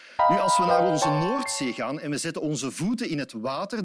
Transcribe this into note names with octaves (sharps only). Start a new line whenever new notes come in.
D#5 F5 G5 A#5 B5
B4 D#5 F5 G5
C#5 G5 A5 C6 C#6
C7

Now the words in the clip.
Nu, als we naar onze Noordzee gaan en we zetten onze voeten in het water,